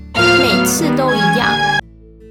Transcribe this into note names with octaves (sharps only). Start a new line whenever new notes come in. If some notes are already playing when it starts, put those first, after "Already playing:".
A2 F3 A#3 F5 F6
A2 F#3 B3
D#3 G3 B3
E3 G#3 C#4 G#5 G#6
D3 G3 A#3 G#5 G#6